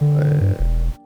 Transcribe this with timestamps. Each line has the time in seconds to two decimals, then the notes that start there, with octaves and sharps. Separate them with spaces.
0.01 D3
0.41 G2
0.59 E1